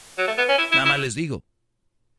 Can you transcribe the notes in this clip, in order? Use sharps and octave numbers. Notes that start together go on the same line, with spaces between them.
F#3
A3
B3
C#4
E4
E4
E4